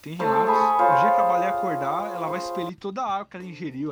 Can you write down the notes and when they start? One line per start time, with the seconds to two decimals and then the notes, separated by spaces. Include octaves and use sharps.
0.19 A3 C5 A5
0.47 G#4 B5 C#6
0.79 F4 C5 C#5
2.28 C5